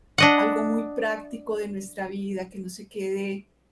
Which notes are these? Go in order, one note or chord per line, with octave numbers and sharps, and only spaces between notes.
D4 D#5 F#5